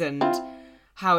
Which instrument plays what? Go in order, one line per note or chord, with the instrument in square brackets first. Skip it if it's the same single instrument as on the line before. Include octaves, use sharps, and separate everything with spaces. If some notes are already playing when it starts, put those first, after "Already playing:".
[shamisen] C4 E4 [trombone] F4